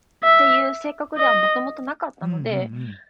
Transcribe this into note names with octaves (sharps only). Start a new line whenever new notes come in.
E5
D#5